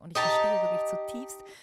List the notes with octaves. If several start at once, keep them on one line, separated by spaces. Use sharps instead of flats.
D#4 G4 A5 A#5